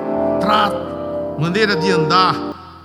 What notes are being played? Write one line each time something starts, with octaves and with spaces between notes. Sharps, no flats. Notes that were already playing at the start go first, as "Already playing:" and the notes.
Already playing: C3 E3 A3 D4
D5
G2 E3 A#3 C5
D5
A#2 G3 A#3 D4 A#4